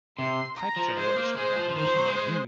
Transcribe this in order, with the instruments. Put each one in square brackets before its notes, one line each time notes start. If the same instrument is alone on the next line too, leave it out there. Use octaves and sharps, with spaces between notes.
[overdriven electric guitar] C3 [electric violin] C6
[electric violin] A#5
[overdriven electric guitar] F3
[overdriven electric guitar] G#3 [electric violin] C5
[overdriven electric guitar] A#3
[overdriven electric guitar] G#3 [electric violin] C5
[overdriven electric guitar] F3
F3
[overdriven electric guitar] D#3 [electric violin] C5
[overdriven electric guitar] F3
F#3
G#3
G#3